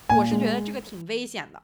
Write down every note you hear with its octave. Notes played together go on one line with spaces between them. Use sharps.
A#2 G#5
G#3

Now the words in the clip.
我是觉得这个挺危险的。